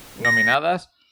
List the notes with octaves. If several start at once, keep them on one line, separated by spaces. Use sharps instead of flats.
A#6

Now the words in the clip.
nominadas